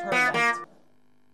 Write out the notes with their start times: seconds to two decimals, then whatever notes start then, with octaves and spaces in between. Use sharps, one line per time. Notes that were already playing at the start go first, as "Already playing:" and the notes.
Already playing: F4
0.12 B3
0.34 A#3